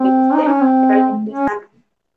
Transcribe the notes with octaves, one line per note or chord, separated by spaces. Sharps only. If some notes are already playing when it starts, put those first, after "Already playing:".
Already playing: C4
D#4
C#4
C4
C#4